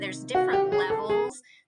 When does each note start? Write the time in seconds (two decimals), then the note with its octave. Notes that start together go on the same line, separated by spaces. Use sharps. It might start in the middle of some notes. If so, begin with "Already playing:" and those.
Already playing: C3 D#3
0.35 F#4
0.53 G4
0.72 G#4
0.90 A4
1.09 G#4